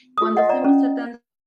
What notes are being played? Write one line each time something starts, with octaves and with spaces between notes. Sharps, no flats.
F4 D#6
D#5 F#5
D5 A#5
C#4